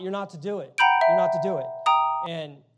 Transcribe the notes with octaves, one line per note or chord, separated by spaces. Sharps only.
F#5 G5 A#5 B5 G6 D7
E5
G5 A#5 D#6